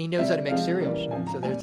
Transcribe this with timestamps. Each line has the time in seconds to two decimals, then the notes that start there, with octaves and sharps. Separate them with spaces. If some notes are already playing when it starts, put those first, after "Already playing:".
0.19 C3 G3 C4 E5
0.49 C3 F3 G#3 C4 F5
0.80 C#3 E3 G3 A#3
1.11 C#3 F3 C4 G#5
1.27 A#5
1.43 A#2 G3 C4 G#5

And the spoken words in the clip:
he knows how to make cereal, so there's